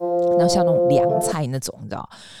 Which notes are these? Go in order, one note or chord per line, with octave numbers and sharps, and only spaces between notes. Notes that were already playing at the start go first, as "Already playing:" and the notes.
Already playing: F3
F3
A3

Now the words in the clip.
那像那种凉菜那种，你知道。